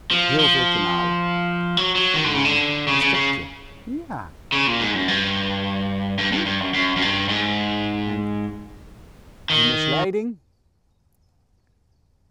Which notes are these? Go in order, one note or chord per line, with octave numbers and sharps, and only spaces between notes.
F3
F3
F#3
F#3
D#3
D3
C#3
D3
C#3
C#3
C#3
C#3
A#2
G#2
F#2
G2
G2
G2
G2
F#2
F#2
F#2
G2
G#2
D#3